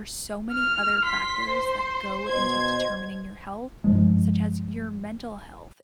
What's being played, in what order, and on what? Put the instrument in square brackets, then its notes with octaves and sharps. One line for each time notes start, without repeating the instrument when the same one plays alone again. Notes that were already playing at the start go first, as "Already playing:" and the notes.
[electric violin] F6
[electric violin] C6 [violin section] B6
[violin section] C5
[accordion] B2 C5 [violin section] G#6
[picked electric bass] G2 F3 G#3